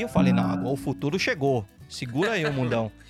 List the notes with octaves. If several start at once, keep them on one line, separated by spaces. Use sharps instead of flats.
F#3 C#4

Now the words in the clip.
eu falei, não, agora o futuro chegou. Segura aí, o mundão.